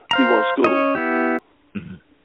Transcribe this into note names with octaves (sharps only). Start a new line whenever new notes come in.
C5 F5 A#5
C#4 C#5 D#5
B3 E4 G4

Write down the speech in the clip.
D1 school. Mhm.